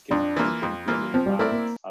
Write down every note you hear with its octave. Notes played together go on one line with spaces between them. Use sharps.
F2 D4
E3 A#3 F4
F2
E3 A#3 F4
F3 C4
G3
A3 C4 E4 A#4 D5
A#3